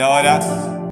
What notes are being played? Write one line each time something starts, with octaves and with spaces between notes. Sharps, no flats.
A5
A2 F3 G4 G5
E5
F4 F5
D4 D5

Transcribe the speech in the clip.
ahora